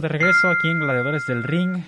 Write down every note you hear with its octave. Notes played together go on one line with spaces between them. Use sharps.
F6 C7